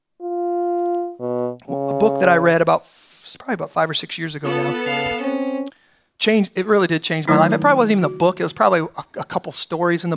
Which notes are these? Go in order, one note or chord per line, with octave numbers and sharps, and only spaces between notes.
F4
B2
C#3
B3 F4 A4
C#3 F5
C4 C#4
D#3 F#3 A3 D#4 E4
F#4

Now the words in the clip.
A book that I read about, probably about five or six years ago now changed, it really did change my life. It probably wasn't even the book, it was probably a, a couple stories in the